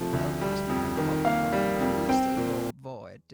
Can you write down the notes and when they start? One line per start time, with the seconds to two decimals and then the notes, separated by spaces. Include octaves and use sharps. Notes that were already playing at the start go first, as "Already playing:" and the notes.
Already playing: C3 F3 A3
0.13 D2
0.41 G3
0.69 F2
0.97 D#3
1.25 A#3 F5
1.53 G3
1.80 F2
2.09 C4 G5
2.37 A#2